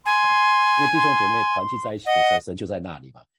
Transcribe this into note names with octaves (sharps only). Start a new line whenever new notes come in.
G#5 C6
C6
D#5 F#5